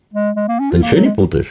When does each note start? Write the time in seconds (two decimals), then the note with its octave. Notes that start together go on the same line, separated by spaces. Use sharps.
0.14 G#3
0.36 G#3
0.48 A#3
0.60 C#4
0.71 F4
0.82 A#3
0.94 F#3
1.05 G#3